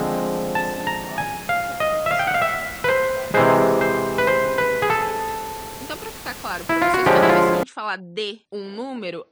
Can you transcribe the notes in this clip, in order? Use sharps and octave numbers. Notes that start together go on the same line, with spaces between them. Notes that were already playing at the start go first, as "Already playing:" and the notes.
Already playing: D3 F3 G#3 C4
A5
A#5
G#5
F5
D#5
E5
F5
G5
F#5
F5
E5
B4
C5
C3 E3 G#3 C5
C5
B4
C5
B4
G#4
A4
E4
F4
F#4
D3 F3 G#3 C#4 G4
E4
F4